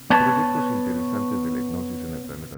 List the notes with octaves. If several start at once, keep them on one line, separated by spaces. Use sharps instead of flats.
B3 B4 C#5 A5